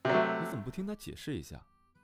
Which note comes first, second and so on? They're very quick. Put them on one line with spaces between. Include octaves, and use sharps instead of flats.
C3 F#3 A3